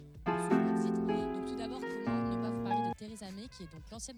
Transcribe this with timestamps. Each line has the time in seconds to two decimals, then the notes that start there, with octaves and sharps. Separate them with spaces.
0.26 F3 E4 F4 G#4 A5
0.50 F3 A3 C4 E4 F#4 G4
1.08 E4 G#4
1.82 A#4
2.06 A#2
2.70 G#5